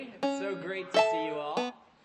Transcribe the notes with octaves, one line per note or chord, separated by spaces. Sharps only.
C#4
A4 E5 A5
B3